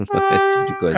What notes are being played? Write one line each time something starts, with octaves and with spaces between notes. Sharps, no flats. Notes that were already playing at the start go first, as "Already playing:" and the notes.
G4